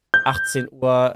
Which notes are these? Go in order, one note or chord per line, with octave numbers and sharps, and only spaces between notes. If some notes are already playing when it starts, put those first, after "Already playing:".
G6